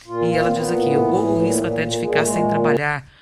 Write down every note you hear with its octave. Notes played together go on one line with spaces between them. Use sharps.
A#2 F4
A#2 F4
C4
A#2 B3
A2
E3
A2
A#2
A#2
A#2
A#2 G#3
A3
A#2 G#3
A#2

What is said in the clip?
E ela diz aqui: eu corro o risco até de ficar sem trabalhar,